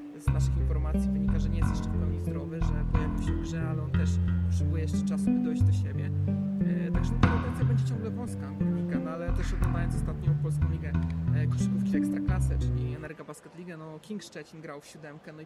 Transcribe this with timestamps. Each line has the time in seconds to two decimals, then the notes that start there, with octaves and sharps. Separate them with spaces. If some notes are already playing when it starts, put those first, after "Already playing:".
Already playing: D4
0.27 C2
0.60 C3
0.94 G3
1.27 F1
1.61 F1
1.94 F2
2.27 E3
2.60 E1
2.94 E1
3.27 E2
3.61 C3
3.94 F2
4.27 F2
4.60 D3
4.93 G3
5.27 B3
5.60 G2
5.95 D3
6.28 G3
6.61 F3
6.93 E1
7.27 E2
7.61 C3
7.94 G2
8.27 G2
8.61 F3
8.94 C4
9.28 E1
9.61 E1
9.93 D2
10.27 D3
10.61 E2
10.94 E2
11.27 B2
11.60 G3
11.94 D4
12.28 C2
12.61 B2